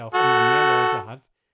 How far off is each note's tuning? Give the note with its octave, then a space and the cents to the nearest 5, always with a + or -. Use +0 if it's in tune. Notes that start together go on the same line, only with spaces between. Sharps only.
F#4 +0 A4 +0 F#5 +40